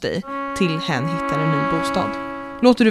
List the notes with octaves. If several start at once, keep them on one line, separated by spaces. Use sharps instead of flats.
C#4
C#4 E4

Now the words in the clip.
dig till hen hittar en ny bostad. Låter du